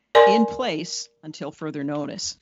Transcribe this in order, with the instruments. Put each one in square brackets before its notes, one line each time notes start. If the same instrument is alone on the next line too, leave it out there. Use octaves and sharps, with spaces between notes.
[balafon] A#4 D5 G#5 C6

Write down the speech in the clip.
in place until further notice.